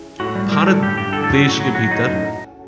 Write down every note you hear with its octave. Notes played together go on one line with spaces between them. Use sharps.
A2 F#4
G3
G3 A#4
A2 A4
G2 G4
G2 G4
D3 A4
A4
F#3
F#4
A2
F#3
F#3 F#4
A2 D#4
F#2